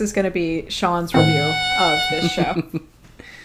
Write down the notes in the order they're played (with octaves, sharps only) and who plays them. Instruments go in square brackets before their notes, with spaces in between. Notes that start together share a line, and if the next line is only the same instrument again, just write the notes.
[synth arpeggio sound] A2 D#3 C4 [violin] F#5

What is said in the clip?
is going to be Sean's review of this show.